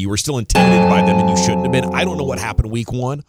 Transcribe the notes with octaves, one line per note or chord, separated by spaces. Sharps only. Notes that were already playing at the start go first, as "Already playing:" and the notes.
F2 F#3 G#5 A5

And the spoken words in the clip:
You were still intimidated by them, and you shouldn't have been. I don't know what happened week one.